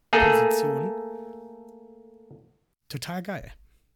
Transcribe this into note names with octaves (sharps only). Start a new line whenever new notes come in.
A3 A#3 G#4 A4